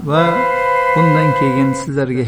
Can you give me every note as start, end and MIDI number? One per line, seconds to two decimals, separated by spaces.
0.14 1.82 71
0.14 1.82 72
0.14 1.82 77
0.14 1.82 83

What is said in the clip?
va bundan keyin sizlarga